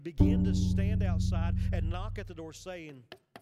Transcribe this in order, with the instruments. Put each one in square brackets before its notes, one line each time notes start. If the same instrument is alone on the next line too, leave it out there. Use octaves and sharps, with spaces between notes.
[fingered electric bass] D1 G2 F#3 D4